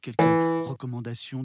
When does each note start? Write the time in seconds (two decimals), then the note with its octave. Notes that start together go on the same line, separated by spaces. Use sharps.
0.19 E3